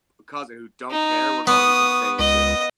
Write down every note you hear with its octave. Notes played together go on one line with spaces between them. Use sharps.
D#4
B3 C#6 D#6
C#2 D#5